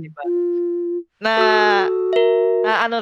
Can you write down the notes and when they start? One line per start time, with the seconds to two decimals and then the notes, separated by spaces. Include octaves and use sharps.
0.24 F4
1.37 F#4 A4 E6
2.13 A#4 E5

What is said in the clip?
di ba? Na, na ano